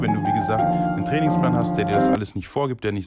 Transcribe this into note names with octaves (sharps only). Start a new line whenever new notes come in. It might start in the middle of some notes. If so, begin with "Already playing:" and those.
Already playing: D#2 D3 F3
G#5
G5
G5
D#2 D3 F3 F5
D#2 D3 F3
D#3 G3 C4 F5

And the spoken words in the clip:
Wenn du, wie gesagt, einen Trainingsplan hast, der dir das alles nicht vorgibt, der nicht